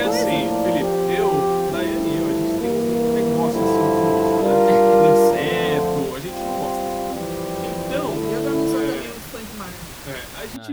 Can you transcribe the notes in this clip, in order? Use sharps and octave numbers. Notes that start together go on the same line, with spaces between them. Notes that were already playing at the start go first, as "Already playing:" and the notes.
Already playing: A2 F3 A#3 D4
F3 C4 G4
G2 F3 A3 E4 G4
G2 E3 A#3
G2 D3 F3 C4 E4
G3 D4 F4 A#4
F2 D3 F3 A3 C4
G3 C4 F4
F2 E3 G3 C4 G4
D3 A3 E4